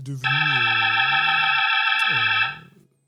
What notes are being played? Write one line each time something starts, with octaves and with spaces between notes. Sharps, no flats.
G5 A5 E6 G#6